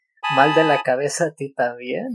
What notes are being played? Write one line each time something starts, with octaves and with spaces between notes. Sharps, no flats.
G#5 A5 B5 D#6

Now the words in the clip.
mal de la cabeza a ti también.